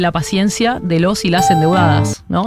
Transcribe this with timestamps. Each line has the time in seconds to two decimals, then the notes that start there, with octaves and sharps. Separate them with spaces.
0.20 A4
1.38 G5
1.73 G#2 D4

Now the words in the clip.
la paciencia de los y las endeudadas, ¿no?